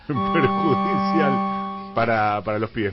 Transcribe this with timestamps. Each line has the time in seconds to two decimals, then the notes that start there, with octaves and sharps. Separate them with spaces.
0.15 G3 G4 C#6